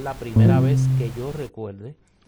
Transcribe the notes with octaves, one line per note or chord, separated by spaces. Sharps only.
A2
F3
C3